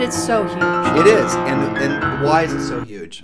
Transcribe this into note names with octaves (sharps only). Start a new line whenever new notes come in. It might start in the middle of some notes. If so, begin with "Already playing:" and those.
Already playing: A1 G#2 F3
A1
F3
F3 F6
E6
B1 D#6
D6 E6
F3
F3
A2
A2 G#6
G6
C#2 E6 F#6
E3
C#3